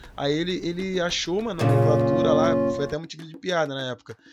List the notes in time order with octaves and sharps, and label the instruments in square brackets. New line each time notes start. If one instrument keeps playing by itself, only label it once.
[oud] F#2 A#2 C#3 [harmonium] C#4 F4